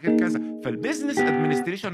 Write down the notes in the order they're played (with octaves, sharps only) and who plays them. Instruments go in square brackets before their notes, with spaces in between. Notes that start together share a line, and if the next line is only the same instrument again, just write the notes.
[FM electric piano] A#3 D#4 G#4
[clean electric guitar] B3 G4